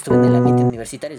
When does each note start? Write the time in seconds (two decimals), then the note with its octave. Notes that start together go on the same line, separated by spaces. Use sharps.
0.10 B2 B3
0.27 B2
0.45 B2